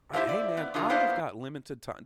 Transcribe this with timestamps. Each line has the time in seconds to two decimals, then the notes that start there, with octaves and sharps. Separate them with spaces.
0.13 E4 G4 G#4 C5 E5 F5
0.29 D5
0.57 B3
0.74 C#3 D4 F4 G#4 A#4
0.89 A#3 B3 E4 C5 F5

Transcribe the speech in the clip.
Hey, man, I have got limited time.